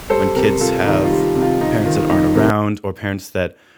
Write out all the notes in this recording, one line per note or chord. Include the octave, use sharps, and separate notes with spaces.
G3 A4 C5
C3 G4 A#4
C3 F4 A4
D#3 D#4 G4
F4
G3
F4
C3
F4
C3 D#4
D#3 F4
G3 D#4 G4
C3 A#4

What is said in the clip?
when kids have parents that aren't around or parents that